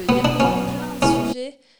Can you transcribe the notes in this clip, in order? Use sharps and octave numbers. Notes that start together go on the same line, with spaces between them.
B3
D4
B2 F#3 B3 C#4
B2 G#3 B3 C#4 E4